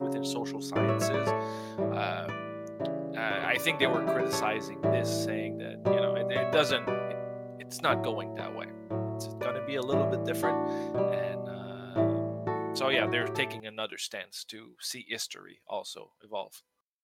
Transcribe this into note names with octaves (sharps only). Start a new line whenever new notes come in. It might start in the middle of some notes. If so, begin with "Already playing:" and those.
Already playing: C#3 F#3
A2 G3 B4 D5
C#5 E5
C#5 E5
B4 D5
A4 C#5
A2 E3 G3
B4 D5
C#3 E3 G3
B4 D5
C#5
B4 D5
B4 D5
A4 C#5
C#3 E3 G3 G4 B4
E4 G4
E4 G4
G4 B4
A4 C#5
A2 E3 G3
B2 G3
C#5 E5
B4 D5
C#5 E5
B2 G3 B4 D5
A2 F#3
B4 D5
A2 F#3
B4 D5
A2 E3 G3
D4 F#4
B2 G3
A2 E3 G3
F#4 A4
E4
A2 F#3
F#4
G4
A4